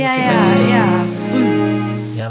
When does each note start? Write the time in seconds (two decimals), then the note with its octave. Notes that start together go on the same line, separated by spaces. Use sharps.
0.18 A#2 F3 G#3 C#4
1.13 A#2 G#3 D#4 G#4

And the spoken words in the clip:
Ja, ich halt ja, essen. ja. Rüben. Ja,